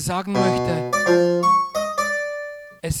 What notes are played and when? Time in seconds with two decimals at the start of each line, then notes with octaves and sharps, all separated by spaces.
0.35 B2
0.93 D5
1.06 F3
1.43 C#6
1.75 D#5
1.98 D5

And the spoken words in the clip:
sagen möchte, es